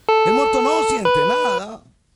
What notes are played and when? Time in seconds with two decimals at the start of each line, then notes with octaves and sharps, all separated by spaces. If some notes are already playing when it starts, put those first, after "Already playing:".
0.09 A4
1.05 B4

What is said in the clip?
El muerto no siente nada.